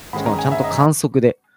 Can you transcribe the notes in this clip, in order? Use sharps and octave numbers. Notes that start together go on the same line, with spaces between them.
G#2 D#3 G#3 C#4 B5
A#5
G#5
E5
D#5